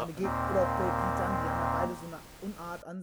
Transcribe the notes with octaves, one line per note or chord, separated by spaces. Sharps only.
D#2 A#2 C4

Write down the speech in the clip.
seine Geg oder auch bei Pete Dunne, die haben ja beide so eine Unart an